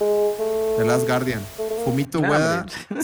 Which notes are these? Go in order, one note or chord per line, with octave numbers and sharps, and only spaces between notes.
G#3
A3
A3
A3
A#3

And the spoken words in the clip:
The Last Guardian. Fumito Ueda hombre.